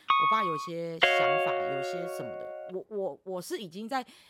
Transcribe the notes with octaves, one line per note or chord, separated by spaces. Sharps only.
C#6 D#6
F#4 C#5 D#5 F5